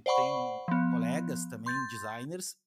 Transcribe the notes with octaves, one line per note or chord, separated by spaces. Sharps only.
C5 D5 F#5 B5 C#6
F3 B3
C6 G6 A6